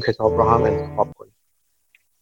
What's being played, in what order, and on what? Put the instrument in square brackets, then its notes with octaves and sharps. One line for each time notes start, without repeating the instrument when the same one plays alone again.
[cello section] E2 D3 [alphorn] A4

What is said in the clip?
کتاب رو هم انتخاب کنیم.